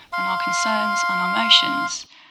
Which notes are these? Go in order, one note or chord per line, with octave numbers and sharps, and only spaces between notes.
F5 C6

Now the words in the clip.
and our concerns and our emotions